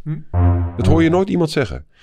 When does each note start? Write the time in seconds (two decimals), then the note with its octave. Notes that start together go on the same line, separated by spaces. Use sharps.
0.34 F2
0.82 F#2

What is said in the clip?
Hm. Dat hoor je nooit iemand zeggen.